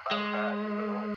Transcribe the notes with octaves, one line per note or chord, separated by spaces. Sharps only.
G#3